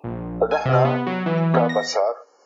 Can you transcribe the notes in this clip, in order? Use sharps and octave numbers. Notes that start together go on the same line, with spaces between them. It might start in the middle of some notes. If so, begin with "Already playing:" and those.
A#1
G#5
C3
B3
F#3
E3
B3
A#6